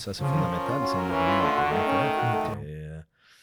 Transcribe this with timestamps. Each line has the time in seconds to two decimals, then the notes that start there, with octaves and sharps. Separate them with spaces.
0.20 F3 C#4
0.36 A#4
0.50 C#4
0.65 F4
0.80 F#3 C#4
0.96 A#4
1.10 E3 C#4
1.26 F4
1.41 D3 A3
1.57 F#4
1.71 D#3 A3
1.87 C#4
2.02 A3
2.17 F#4
2.32 A3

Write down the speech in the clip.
Ça, c'est Mhm. fondamental. Sans les données, on ne peut rien faire. Mm. Et, euh,